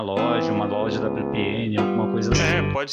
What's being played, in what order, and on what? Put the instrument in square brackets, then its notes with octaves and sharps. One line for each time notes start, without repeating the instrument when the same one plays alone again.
[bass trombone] E3 [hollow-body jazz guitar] B3 C4
[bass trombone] C#2
[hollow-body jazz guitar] G3 B3 F4
[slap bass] G1 D3 [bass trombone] F#2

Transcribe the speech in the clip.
loja, uma loja WPN, alguma coisa assim. É, pode